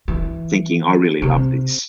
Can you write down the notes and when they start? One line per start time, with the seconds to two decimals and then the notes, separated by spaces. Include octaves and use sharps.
0.08 E3
1.22 C3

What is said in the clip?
thinking I really love this.